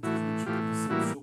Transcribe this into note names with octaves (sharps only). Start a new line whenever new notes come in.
A2 E3 A3 E4 F#4
A2 E3 A3 F4 G4
A2 E3 G3 A#3 E4 F#4